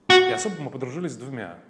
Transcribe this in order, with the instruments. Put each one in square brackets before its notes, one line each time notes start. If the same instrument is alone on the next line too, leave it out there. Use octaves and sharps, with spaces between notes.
[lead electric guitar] F#4